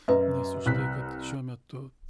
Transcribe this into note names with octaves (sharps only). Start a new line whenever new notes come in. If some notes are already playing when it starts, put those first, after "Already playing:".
F#2 B4 D#5 E5
C2 F#6 B6